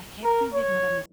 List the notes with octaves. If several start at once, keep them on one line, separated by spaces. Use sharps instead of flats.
A#4
C#5